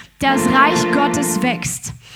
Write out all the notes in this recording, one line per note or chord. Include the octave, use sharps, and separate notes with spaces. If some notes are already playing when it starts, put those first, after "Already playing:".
F3 A3 A#3 D4 F4 A4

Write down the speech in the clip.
das Reich Gottes wächst